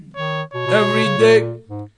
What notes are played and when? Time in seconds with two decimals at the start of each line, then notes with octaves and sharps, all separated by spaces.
0.16 D#3 C#5
0.54 B2 C#5
0.67 B2
0.80 B2
0.93 B2
1.05 C#3
1.18 A#2
1.69 G#2